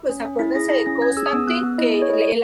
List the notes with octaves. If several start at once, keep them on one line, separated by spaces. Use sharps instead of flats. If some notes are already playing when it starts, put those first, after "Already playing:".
C#4
C#4
E4 B6
G#4 A#6
E4 A#6
C#4 A#6
C#4 G#6
G#4 E6
D#6
B3 E6
B3 F#6
B3
E4 D#5
G#4
C#5
E4 D#5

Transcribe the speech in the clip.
pues acuérdense de Constantin, que el